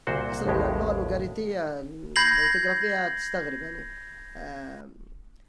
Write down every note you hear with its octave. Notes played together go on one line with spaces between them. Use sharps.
C2 A#2 F#4 C5
A1 D#2 A2 G#3 G4
B5 G6 G#6 A#6 C7 F#7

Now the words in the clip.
مم. أصلا اللغة الأوغاريتية لو تقرأ فيها تستغرب يعني آه،